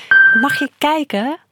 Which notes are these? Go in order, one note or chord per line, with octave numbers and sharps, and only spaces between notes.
G6